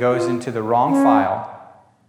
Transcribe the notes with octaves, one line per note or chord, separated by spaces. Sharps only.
F4
C#4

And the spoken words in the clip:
goes into the wrong file